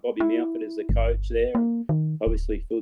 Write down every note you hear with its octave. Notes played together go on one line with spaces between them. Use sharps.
E4
G1
A#3
D#3
D1